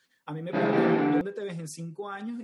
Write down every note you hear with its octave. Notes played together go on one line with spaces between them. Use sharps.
C#3 E3 G#3 C4 C#4
E3 A#3 G4
D3